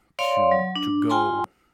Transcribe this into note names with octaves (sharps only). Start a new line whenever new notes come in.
C#5 D5 F5 C6
F#3
D4
F4 G5 G#5 A#5 C6